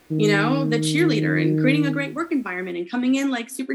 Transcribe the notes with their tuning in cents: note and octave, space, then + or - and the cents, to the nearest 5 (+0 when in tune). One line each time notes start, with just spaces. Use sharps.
D#3 -5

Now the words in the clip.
you know, the cheerleader and creating a great work environment and coming in like super